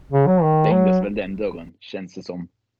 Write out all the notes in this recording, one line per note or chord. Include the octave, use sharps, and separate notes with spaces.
C#3
F#3
D#3
F#3